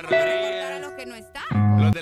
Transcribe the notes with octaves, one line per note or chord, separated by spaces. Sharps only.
F#4 E5
D2 G#2